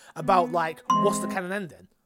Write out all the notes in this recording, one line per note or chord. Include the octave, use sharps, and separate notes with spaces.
B3
E3 G#3 C4 C6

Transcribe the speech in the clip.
about like what's the canon ending,